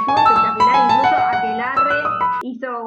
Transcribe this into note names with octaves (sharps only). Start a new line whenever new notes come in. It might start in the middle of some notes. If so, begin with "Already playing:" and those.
Already playing: C#6
G#5
A5
E6
E6
B5
G#5
A5
F#5
F#5
F#5
E6
F#6
D#6
B5